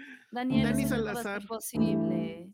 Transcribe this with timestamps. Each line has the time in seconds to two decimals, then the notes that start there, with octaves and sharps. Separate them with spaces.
0.50 D2 D3 A3
1.75 G2 E3 A3 E4 G4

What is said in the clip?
Daniel, Dani eso no Salazar. posible.